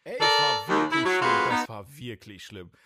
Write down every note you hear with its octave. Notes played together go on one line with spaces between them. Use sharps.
A4 A#4 D5
D#2
E4
F#3
F2 G#3 F#4 B4 C5 F5
B3 D#4